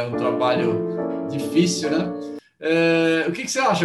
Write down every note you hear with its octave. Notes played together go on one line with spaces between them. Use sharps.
A#2 A3 D4 F4
F3 A3 E4
A#3 C#4 E4 A4 D5
A#2 A3 D4
A#3 D4 A4 C#5 F5